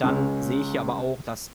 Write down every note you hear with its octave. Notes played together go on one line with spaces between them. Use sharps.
C#2 C#3 G#3 C#4